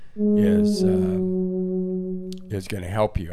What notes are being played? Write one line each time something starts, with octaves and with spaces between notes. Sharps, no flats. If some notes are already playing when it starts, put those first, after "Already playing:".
G#3
F#3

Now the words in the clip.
is um, is going to help you.